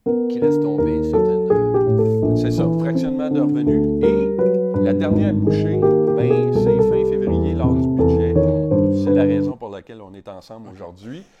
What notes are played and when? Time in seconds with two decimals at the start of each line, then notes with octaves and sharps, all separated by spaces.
0.06 B3 A#4
0.42 D3 A#4
0.78 D#2 A#4
1.13 F#3 A4
1.50 A#1 G#4
1.74 G4
1.86 A2
1.98 A4
2.22 A#1
2.58 E3
2.95 C4
3.31 D3
3.66 D2 A4
4.02 G3 A#4
4.38 F#3 B4
4.74 G2 B4
5.11 G#1
5.47 D#3 G#4
5.72 F#4
5.82 A#3 G4
6.07 G4
6.19 B2
6.30 G#4
6.55 C2 A4
6.66 A#4
6.79 A4
6.91 G3
7.27 E2
7.64 C3
7.99 E2 A4
8.35 D#3 C#5
8.71 G2 C5
9.07 D3 B4